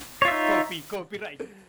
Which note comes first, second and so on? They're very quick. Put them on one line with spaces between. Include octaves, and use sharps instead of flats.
C#5 F4 E5 D#4